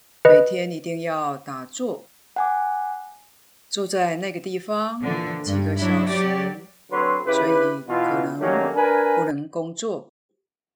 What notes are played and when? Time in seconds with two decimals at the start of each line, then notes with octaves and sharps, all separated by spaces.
0.25 B4 D#5
2.36 F#5 G#5 D6
5.01 A#2 D3 E3 F3
5.45 G2 G3
5.79 F#3 D4 E4
6.09 F#3 G4 D5
6.91 D3 F#3 C4 B4 C#5 C6
7.26 C#3 E4 G4 B4
7.88 B2 E3 F4
8.40 D#3 F#3 G3 A3 A#3 C#4
8.75 D4 A#4 B4 G#5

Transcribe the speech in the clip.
每天一定要打坐，坐在那个地方几个小时，所以可能不能工作，